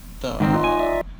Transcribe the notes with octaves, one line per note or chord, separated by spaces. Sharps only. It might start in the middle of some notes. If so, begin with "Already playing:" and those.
G#2 D#3 C4
D#4 F4 D#5
G#5
F4 D5 E5